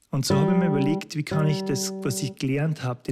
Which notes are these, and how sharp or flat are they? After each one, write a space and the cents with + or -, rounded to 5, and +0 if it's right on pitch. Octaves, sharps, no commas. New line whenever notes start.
G3 -15
G3 -35